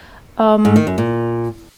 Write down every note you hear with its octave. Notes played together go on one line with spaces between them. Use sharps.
G#2
D#3
F#2
A#2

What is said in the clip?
Ähm,